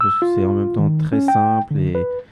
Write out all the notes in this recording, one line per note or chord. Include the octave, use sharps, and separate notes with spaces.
E6
F4
D#3
C#4
G5
D3
B4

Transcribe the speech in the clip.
parce que c'est en même temps très simple et